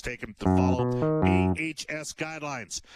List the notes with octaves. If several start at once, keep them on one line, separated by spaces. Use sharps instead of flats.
F#2
B2
D#3
F#2